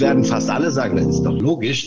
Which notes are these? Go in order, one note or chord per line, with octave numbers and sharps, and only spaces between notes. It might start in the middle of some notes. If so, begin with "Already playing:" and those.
E3 A3 C4 E4 A#4
E2 C3 G3 A#3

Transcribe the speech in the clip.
werden fast alle sagen, das ist doch logisch,